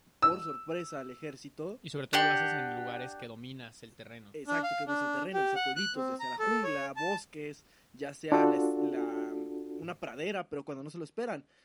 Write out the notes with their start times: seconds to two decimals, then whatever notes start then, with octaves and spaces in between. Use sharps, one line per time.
0.22 E6
2.13 D4 G4 F#5
4.48 D4
4.63 F5
4.87 D4
5.34 G4
5.56 F#5
5.76 F#6
5.96 C4
6.20 A#5
6.39 A4
6.64 C#5
6.97 A5
8.32 D4 F4 F#4 A4